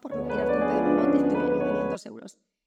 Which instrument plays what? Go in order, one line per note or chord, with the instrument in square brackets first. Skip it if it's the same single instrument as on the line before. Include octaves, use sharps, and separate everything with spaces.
[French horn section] D2 D3 F3 G#3 B3 [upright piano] C#5
[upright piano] B4
C#5
D5
G#4
F4
D4
C#4
B4
C#5